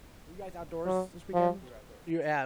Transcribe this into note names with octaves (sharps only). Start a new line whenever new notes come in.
F#3
F3